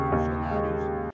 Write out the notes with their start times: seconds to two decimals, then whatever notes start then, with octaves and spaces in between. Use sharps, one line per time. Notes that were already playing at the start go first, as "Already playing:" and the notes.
Already playing: D#2 C#3 C#6
0.12 D#2
0.51 G#3